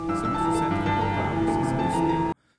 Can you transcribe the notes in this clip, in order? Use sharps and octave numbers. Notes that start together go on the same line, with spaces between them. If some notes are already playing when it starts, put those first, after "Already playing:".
Already playing: E3 D6
G2 E6
G2 E6
A5
E3 A#5
D3 A5
G2
G2 A5
D3 A#5
D2
E3
D2
C3
F2 A5
E3 A#5
A#5